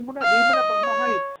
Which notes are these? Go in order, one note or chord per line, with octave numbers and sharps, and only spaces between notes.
F5
D#5
C#5